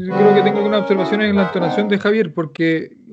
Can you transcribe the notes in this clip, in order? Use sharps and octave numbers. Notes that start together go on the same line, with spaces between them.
D3 G3 B3 C4 F#4 B4
C#4 A#4
C#4 E4 F#4 G#4 A4
F#2
G#4 A#4 C5 E5 F#5
G#3 B3 C4 D4 D#4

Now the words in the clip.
creo que tengo algunas observaciones en la entonación de Javier, porque